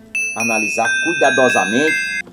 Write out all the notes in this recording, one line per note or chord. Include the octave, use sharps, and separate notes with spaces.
E7
D#7
G6
G#6
E7
C7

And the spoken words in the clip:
analisar cuidadosamente